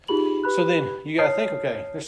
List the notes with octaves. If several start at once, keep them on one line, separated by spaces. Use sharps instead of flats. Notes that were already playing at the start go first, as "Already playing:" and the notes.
D#4 F4 G4 G#4 B5 F#7
G4 B4 B5 F#6
C#5 A5 D#6 F6 G6 C7